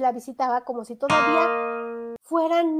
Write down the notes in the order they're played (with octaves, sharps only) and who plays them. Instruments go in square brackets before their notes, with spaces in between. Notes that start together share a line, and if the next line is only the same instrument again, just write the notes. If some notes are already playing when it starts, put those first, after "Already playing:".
[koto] A#3 [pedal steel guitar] D#5 F5 C6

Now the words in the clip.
la visitaba como si todavía fueran